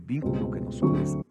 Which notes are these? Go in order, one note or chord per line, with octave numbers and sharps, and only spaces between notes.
C#2 B2 G3 C4
D2 D3 F#3 A3 C4 C#6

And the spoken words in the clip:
vínculo que nos une es,